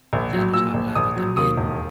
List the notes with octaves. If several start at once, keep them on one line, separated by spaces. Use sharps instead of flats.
A#1
F#3
A#2 E6
A#1
A#1 D#6
F#3
D#2 D#6
E1